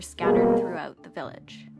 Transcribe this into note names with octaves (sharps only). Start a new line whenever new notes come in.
B2 G3 G#3 A#3 G#4